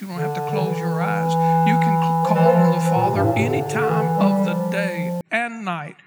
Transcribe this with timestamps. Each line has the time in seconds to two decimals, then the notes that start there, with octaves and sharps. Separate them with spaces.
0.15 D3
0.50 D3
0.57 E3
2.24 F3
2.34 E3
2.46 F3
2.65 E3
2.96 A#2
3.06 C3
3.15 G2
3.24 A2
3.31 A#2
3.39 C3
3.48 D3
3.79 D3
3.89 E3
4.17 G3
4.44 F3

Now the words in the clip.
You don't have to close your eyes. You can cl- call on the Father any time of the day and night.